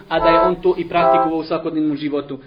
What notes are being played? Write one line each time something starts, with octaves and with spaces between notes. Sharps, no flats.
E4 A4 C5 E5
E4 G4 C5 E5 G5